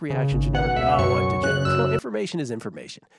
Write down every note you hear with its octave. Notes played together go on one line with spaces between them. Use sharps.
C#3
G#1
B2 F#5
C#2 E5
F#2 C#6
F#2
C#3 F#6
F#2 E6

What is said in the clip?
reaction should never be, oh, what degenerates. No, information is information.